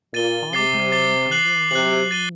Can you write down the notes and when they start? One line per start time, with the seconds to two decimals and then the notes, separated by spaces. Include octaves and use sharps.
0.13 A#2 A6 D#7 G7
0.53 C3 D6 A6 C7 G7
0.92 D6 A6 C7 G7
1.31 F#6 C7 F#7
1.71 C3 F#6 C7 F#7
2.11 A6 D#7 G7